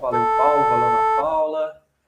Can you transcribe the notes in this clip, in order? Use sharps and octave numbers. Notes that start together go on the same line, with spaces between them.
A4